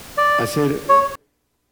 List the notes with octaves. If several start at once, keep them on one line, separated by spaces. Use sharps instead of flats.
D5
C#5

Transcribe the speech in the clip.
hacer